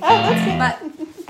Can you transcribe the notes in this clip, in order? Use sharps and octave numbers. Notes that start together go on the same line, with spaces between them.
A2 F5
F3 A3
E2